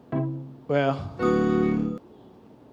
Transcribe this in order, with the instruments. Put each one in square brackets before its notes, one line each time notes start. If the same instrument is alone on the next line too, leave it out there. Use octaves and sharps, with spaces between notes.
[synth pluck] C#3 C4 E4
[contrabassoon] D1 [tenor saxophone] F#4 [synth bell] B4 D#6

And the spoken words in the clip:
well,